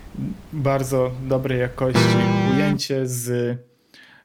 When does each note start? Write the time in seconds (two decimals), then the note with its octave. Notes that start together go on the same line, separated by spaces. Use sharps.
1.95 A#2 E3 G3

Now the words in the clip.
bardzo dobrej jakości ujęcie z